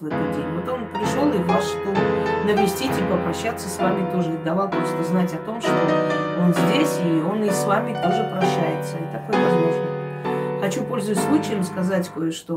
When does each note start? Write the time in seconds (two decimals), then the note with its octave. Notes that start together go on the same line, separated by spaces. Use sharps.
0.10 F2 C#3 E3 G#3
0.95 A#5
1.03 F2 C#3 E3 G#3 A4 A5
1.49 G#4 G#5
1.95 F2 C#3 E3 G#3 A4 A5
2.26 A4 A5
2.57 G4 G5
2.87 F2 C#3 E3 G#3
3.79 D#3 F#3 B3 E4 F4 F5
4.72 D#3 F#3 B3 E4
5.63 D#3 F#3 B3 E4 D#5
5.77 D5
5.88 D#4 D#5
6.10 D4 D5
6.56 D#3 F#3 B3 C#4 E4 C#5
7.48 D3 F#3 B3 D4 D5
7.95 F#5
8.03 F5
8.11 F#4 F#5
8.40 D3 F#3 B3 G4 G5
9.33 D3 F#3 B3 G#4 G#5
10.25 D3 F#3 B3 A4 A5
11.17 G#2 D#3 G3 A#3 A4 A5